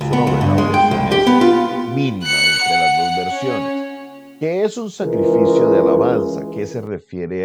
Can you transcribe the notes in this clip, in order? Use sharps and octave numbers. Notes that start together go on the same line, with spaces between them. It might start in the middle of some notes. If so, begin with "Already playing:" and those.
C#2
B3
C#2
G2
G#3
G5
C2
G4
B3
F4
F#6 C#7
F#5
C#4
C#2 E3 G#3 A#4